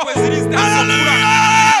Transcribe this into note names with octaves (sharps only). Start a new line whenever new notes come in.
A2 E3 A3 A#3 G#4 F#5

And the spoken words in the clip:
kwe ziri zitandise okula. Hallelujah!